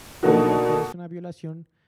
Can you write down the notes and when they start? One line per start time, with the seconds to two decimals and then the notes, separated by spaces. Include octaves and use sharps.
0.23 B2 D3 A#3 D#4 F#4